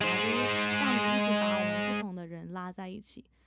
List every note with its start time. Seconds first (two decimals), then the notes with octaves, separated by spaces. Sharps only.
0.01 G#3 C5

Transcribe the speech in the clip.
然后就是这样子一直把我们不同的人拉在一起。